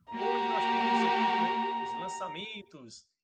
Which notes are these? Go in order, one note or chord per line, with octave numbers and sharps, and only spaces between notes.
A#3 F#4 G4 A#5